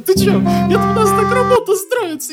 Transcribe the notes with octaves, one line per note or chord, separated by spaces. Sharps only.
F2 C3 G3
F4
G4
G4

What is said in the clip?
Ты че? Я у нас так работа строится.